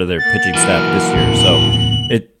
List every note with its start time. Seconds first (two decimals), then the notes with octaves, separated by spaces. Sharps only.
0.19 A#3 F#5 A6
0.55 E3 F#3 F6
1.16 D1 E2 C#3 F#7